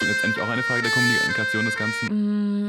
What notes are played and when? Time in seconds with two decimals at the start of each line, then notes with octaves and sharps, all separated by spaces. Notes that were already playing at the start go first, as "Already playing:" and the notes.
Already playing: C5
0.36 A#4
0.83 A4
1.29 C5
1.76 A#4